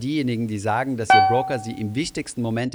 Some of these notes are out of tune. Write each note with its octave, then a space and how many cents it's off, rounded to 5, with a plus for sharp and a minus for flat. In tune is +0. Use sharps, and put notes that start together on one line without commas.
G5 -45